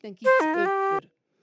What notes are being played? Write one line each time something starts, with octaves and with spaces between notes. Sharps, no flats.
C5
D#4
F4
G4